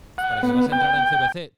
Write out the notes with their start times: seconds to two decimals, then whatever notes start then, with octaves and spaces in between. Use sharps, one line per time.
0.18 F#5
0.43 B3
0.72 G5